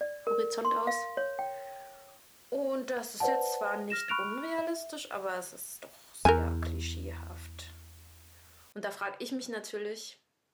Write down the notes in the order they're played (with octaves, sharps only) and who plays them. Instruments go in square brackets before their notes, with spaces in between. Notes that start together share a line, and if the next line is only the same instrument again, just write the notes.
[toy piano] D5
A#4
C6
F5
C#5
G5
[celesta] B4 C5 D5 F#5 A5
F6 A#6 E7
B5 C#6 F6 F#6 D7 F7
E5
[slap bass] E2 [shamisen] A#4 G#5